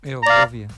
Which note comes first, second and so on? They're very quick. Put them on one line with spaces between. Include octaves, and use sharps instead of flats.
A#5 D5 F5